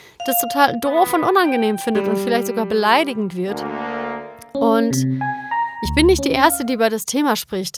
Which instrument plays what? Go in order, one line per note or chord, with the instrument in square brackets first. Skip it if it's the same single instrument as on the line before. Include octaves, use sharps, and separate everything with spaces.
[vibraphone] F5
[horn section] B3
G5
[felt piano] G3
[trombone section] D2 A#3
[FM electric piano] C#4
C3
G#5
A#5
D2
C#4
F5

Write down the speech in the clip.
das total doof und unangenehm findet und vielleicht sogar beleidigend wird. Und ich bin nicht die Erste, die über das Thema spricht.